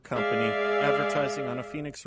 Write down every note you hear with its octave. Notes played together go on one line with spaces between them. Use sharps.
G#3 G#4 D5 E5 F5